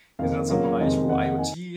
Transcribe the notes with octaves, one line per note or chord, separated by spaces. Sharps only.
F2 D#3 A#3 F5
C#3 F#3 A#3 F4 F5
C#5
F2 C3 D#3 G#3
F2 D#3 A#3 D#4 F#5
D#4 G#5